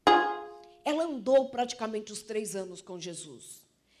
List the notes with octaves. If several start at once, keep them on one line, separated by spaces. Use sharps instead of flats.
F4 G#4